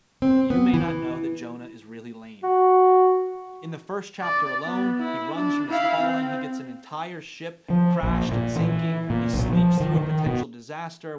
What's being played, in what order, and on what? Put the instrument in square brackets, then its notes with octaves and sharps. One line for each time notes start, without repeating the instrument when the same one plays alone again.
[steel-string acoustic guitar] C4
B3
E3
[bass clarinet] F#4
[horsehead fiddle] D5
B3
E4
D4
E4 F5
C4
[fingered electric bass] F3
A#1
A#2
E3
A#2
B1
F3
D#3
D#3
B2